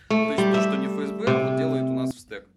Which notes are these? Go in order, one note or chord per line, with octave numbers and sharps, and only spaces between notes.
A3
G3
E5
C3